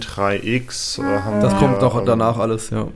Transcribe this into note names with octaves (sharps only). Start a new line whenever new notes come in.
C#4
G#3
G3